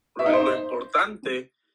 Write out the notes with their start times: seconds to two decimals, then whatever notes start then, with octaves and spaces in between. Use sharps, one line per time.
0.19 E5
0.26 D#4
0.33 C5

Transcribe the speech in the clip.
lo, lo importante